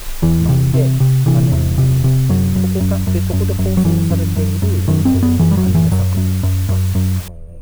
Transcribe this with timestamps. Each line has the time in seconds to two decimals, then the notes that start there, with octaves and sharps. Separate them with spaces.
0.22 E2 E3
0.49 C3
0.74 C3
1.00 C3
1.26 C3 E3
1.52 E2
1.78 C3
2.04 C3
2.29 F#2 F#3
2.56 F#2
2.81 F#2
3.07 F#2
3.33 F#2
3.59 F#2
3.77 F#3
3.85 F#2 E3
4.10 F#2
4.36 F#2
4.62 F#2
4.88 F#2 D#3
5.05 C4
5.14 F#2
5.23 B3
5.39 F#2 E3
5.51 G3
5.57 F#3
5.66 F#2
5.75 E3
5.92 F#2 F#3
6.17 F#2
6.43 F#2
6.69 F#2
6.95 F#2